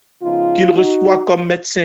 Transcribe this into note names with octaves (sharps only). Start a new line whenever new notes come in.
C#3 F3 B3 D#4 F4
D#4 F#4